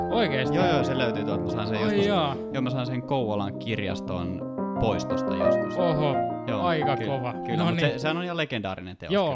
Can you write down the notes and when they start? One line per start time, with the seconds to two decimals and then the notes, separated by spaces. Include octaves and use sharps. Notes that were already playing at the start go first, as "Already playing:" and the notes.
Already playing: F2 G5
0.11 D#4
0.28 A3
0.44 D3
0.61 F2 F5
0.79 D#4
0.97 A3
1.14 D3
1.31 F2
1.49 D#4
1.66 A3
1.83 D3
1.99 F2
2.17 D#4
2.34 A3
2.51 D3
2.69 C3 D#5
2.86 D#4
3.03 C4
3.20 G3
3.38 C3
3.54 D#4
3.72 C4
3.89 G3
4.06 C3
4.24 D#4
4.41 C4
4.58 G3
4.76 C3 F5
4.92 D#4
5.10 C4
5.27 G3
5.40 D5
5.44 A#2 D#5
5.61 D#4
5.79 C4
5.95 F3
6.13 A#2 F5
6.30 D#4
6.48 C4
6.64 F3
6.82 A#2 G5
6.98 D#4
7.16 C4
7.33 F3
7.51 A#2 G5
7.69 D#4
7.85 C4 A#4
8.02 F3